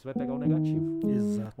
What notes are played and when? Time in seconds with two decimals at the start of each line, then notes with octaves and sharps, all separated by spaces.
0.15 B3
0.45 D#3
0.74 E4
1.03 G#3